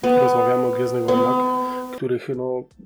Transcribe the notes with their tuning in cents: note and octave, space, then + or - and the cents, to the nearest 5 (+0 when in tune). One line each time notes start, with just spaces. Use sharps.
B3 +20
B3 +40